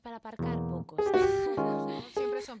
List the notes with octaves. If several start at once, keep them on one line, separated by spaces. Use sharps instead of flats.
E2 B2 F#3 A#3
G#4
G4
F#4
G4
D#3 G#3 C#4 F4
G#4